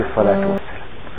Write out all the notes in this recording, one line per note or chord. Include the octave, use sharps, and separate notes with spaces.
G3